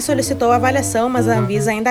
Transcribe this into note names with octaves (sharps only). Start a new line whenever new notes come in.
A2
F#2
G2
A2
B2
C#3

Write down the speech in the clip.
solicitou avaliação, mas a Anvisa ainda